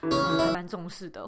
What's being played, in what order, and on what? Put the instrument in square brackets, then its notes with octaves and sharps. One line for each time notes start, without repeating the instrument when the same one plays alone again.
[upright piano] E3
[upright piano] C#3 [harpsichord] C#4
[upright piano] E3
[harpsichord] E4